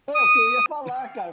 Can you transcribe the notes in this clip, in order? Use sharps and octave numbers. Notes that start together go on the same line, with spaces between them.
D#6